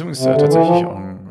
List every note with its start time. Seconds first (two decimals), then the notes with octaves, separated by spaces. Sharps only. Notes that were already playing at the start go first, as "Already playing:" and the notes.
0.17 C3
0.32 D3
0.49 E3
0.64 F3